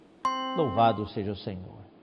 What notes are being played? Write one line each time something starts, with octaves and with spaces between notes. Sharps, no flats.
C4 C6